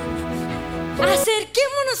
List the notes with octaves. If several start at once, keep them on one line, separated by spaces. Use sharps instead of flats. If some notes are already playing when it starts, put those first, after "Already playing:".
Already playing: E2 E3 B3 E4
C#5